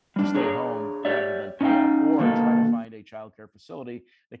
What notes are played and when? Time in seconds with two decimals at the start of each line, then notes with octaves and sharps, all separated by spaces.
0.16 G3 D4
0.34 D4 G#4 C#5 A#5
1.05 G4 C#5 D5 E5
1.61 C#4 D#4 D#5 F5 G5
2.19 B2 D3 D#3 A#3 F#4 A4